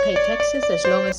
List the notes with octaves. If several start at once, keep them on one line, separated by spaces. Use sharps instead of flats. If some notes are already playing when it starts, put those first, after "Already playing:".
Already playing: C#5
D5
D5
D5
C5